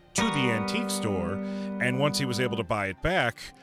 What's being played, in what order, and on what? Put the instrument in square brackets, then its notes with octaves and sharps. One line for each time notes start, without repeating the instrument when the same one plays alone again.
[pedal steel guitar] G3 B3 A#4 A#5 C#6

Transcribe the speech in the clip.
to the antique store, and once he was able to buy it back,